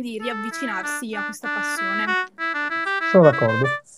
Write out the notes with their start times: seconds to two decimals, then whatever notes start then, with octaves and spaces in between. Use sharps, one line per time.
0.21 A4
0.51 E4
0.83 D4
1.15 D4
1.45 D4
1.77 E4
2.07 F#4
2.39 E4
2.54 D4
2.70 E4
2.86 G4
3.01 E4
3.23 F#4
3.33 E4
3.48 C5
3.64 D5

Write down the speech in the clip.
di riavvicinarsi a questa passione. Sono d'accordo.